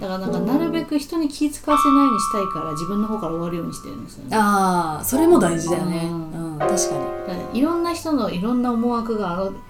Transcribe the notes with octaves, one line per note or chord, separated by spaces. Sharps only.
E3 A#3 B3 G#4 D5
C#6 D6 E6
F#2
G#4 E5 G5 G#5 A#5
D#3 G#3 C4 F4 C6
C#5 E5 D#6
A6
F4 F#5 G5 B5 C#6
F4 G4 C5 C#5 D#5 F#5